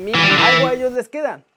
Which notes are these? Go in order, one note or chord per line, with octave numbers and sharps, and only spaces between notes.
E3
G3
D3
E3